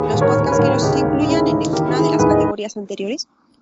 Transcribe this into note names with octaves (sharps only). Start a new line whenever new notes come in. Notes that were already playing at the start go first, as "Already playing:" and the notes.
Already playing: D#2 G#4 B4
D#2
A#4 C#5
D#2
B4
A#4 C#5
D#2
C#3 D#4 G4
D#2
D#4
C#3 C#4 E4
E3
D#3 G4 A#4
E4
G4
D#3 E4 G#4
E2 G#4 B4
D#5